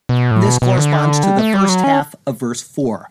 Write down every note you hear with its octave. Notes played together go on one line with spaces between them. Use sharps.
B2
A2
B2
B2
D3
G3
A3
G3
F#3
C#4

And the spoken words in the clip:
This corresponds to the first half of verse 4.